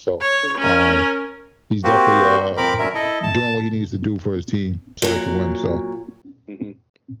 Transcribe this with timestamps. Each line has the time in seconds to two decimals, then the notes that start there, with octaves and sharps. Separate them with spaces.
0.21 C#5
0.58 C#4 A#4
1.84 A#3 C4 F#4 G4
2.57 F2 C4 A#4 B5 D6
2.79 D3 F#3 C#4 A#4 E5
2.95 E4 A4 D#5
3.23 A5
5.02 A#2 F#3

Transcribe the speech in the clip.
So sure. um, yeah. he's definitely uh doing what he needs to do for his team so they can win. So. Mm-hmm.